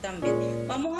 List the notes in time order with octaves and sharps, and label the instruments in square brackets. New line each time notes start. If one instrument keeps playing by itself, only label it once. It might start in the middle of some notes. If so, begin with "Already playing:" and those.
[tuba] A#2 [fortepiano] G#3 C#4 [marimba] F4 D5